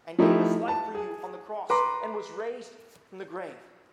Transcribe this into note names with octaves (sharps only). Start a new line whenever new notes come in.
F3 A3 D#4 E4 G4
A5
G#4
B4 A#5 C6 D6